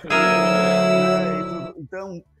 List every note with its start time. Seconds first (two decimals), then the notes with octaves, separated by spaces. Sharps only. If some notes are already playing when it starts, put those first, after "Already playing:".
0.10 D2 F#3 E4 G#4 A#4 E6